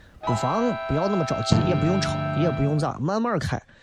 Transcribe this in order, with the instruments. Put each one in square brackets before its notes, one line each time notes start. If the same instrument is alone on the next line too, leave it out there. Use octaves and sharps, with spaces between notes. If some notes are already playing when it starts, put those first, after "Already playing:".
[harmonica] E5 G5 [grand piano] G#5 B5
[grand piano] G2 [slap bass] D3 F3 A3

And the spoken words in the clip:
不妨不要那么着急，也不用吵，也不用咋，慢慢开，